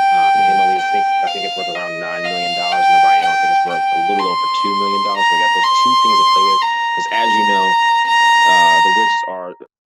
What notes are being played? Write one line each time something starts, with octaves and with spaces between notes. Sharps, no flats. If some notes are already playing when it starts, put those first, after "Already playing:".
Already playing: G5
G5
F5
D#5
F5
G5
G5
G5
C6
A#5
C6
A#5
A#5
A#5